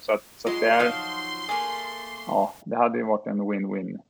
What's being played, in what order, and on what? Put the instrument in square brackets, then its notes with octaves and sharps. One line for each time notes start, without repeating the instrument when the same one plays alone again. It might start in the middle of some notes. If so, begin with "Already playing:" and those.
[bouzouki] F#3 G#3 D#5 [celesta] F4 [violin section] C6
[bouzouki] F3 F#3 D#4 [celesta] F5 D#6 F6
[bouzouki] A3 A#3 [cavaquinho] G#4